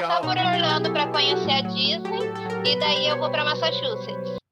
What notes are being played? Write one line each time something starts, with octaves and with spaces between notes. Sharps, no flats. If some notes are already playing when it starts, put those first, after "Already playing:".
B2 D#4
E4
F#3
G4
B2
G#4
F#3 A4
G#4
B2
G4
F#3 F#4
A2
F#3
A2
F#3 G4
A2 A4
A4
F#3 A#4
B2 B4
G3 B4
C5
B2 C#5
G3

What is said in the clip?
passar por Orlando para conhecer a Disney e daí eu vou para Massachusetts.